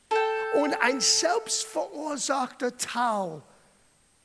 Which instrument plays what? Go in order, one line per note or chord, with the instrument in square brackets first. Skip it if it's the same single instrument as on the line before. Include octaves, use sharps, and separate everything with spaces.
[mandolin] A4 G5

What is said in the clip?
Und ein selbstverursachter Teil